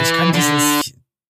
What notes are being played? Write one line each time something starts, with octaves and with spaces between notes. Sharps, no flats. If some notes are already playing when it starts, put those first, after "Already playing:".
Already playing: E3
D3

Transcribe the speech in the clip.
ich kann dieses,